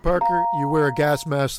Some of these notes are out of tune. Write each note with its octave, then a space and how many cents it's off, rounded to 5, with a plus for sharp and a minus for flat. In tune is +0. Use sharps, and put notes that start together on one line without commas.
F5 +0 A#5 +0